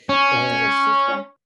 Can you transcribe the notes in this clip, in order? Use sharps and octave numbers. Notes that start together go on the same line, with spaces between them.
C#4